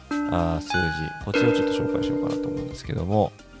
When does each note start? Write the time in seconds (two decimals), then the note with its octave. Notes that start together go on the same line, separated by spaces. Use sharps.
0.11 D4
0.70 G#5 F#6
1.34 D4 A#4 B4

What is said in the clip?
あ数字、こちらをちょっと紹介しようかなと思うんですけども、